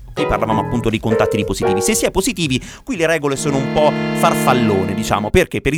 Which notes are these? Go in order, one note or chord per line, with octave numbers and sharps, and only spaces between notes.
D#3 F#3 G#3 A#4 B4
E1 G#5 A5 B5
A4 A#4 C5 D5
F#4 A#4 D5 F5 G5 G#5
D#3 A3 F4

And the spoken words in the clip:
qui parlavamo appunto dei contatti di positivi. Se si è positivi, qui le regole sono un po' farfallone, diciamo, perché per i